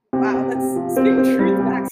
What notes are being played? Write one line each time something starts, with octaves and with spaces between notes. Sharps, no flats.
C3
C3
C3
F3
C4
C4
G3
C3